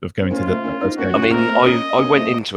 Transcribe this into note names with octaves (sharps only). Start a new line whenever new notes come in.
C4
A#3 C#4 F4
A3 C4
A#3 C#4
C4 D#4
A#3 C#4 F#4
A#3 C#4
A3 C4 A#4
A3 C4
A#3 C#4 D#5
A#3 C#4
A3 C4